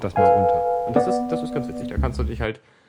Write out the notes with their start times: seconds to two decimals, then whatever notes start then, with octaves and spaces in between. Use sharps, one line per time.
0.16 A4 B4 F5 G#5
0.96 B3 D5
1.97 C#2